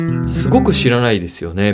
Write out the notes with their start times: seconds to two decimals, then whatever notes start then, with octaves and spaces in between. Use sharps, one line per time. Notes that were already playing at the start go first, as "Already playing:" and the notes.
Already playing: E3
0.08 B2
0.23 C#2
0.35 B2 E3
0.45 F#3
0.53 D2 G3
0.68 C#3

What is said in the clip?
すごく知らないですよね。